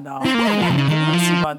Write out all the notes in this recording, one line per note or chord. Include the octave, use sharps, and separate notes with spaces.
C4
A#3
G#3
F3
C3
C#3
D#3
F3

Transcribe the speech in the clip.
non, non. Simone